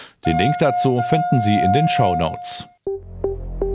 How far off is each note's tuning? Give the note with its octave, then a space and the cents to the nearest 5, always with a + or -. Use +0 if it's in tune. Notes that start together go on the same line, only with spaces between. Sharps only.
F5 +40
F5 +35